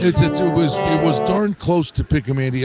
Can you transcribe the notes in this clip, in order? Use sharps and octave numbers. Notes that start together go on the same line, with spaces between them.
D2 D3 F#3 D4
G3
A3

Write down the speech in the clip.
It's, it was it was darn close to pick 'em, Andy.